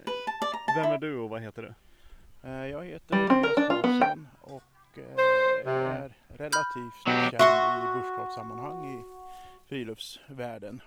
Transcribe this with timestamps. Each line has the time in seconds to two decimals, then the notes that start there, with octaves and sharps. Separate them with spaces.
0.07 B4
0.27 A5
0.42 D5
0.54 A#5
0.68 A5
0.83 E4
3.12 G3
3.30 C4
3.43 A#4
3.57 D4
3.70 F4
3.84 B3
4.01 G5
5.18 C5
5.65 C3
6.52 B5 F6 G6
7.07 B2 F#3 G4
7.39 F#4 E5 C6 C#6